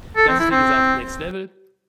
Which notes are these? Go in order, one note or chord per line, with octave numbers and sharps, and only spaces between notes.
A4
C4
E4
C4